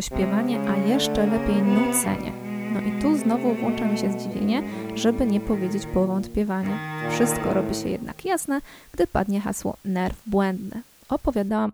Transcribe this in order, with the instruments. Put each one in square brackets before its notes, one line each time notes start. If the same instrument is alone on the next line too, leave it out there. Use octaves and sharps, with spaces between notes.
[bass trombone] C3 [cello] G#3
[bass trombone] C#3 [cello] G#3
[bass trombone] D3 [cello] A3
[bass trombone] C#3 [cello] A#3
[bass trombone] C3 [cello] B3
[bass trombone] B2 [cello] G3
[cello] G#3
[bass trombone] C3 [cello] A3
[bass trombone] B2
[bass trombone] F#2 [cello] G#3
[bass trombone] A2 [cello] G3
[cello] G3
D#3
[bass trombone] A#2
[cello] D#3
[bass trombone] A#2
A2